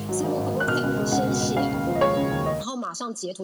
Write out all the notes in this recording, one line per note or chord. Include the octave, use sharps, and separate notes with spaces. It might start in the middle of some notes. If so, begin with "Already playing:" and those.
Already playing: G#1 G#2
F#3
G#1
G#2
G#1
F#6
B2 F6
C#2
G#3
C#2 F#5
B2
C#2
C#3 F5
D#2
F3
D#5
G#3 C#5
C#3
D#2
D#5